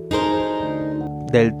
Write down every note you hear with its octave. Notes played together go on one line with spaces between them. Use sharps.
D#4 G#4 A#4 C5